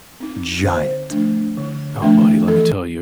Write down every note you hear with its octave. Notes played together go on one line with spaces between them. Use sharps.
C4 D#4
D3 C5
F3 A3 D4
D3
F3 A3 D4
E3 A4